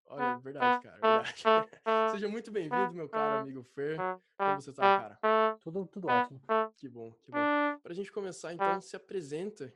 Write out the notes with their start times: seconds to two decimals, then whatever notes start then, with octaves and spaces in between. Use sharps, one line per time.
0.19 B3
0.61 B3
1.03 A3
1.45 A3
1.87 A3
2.72 B3
3.13 A3
3.98 F#3
4.40 G3
4.82 G3
5.24 A3
6.08 B3
6.50 A3
7.34 D4
8.60 G3